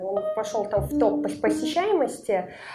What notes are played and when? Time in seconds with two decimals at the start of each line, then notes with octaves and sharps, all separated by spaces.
0.17 D#5
0.77 C#2
0.91 D4
1.47 D#4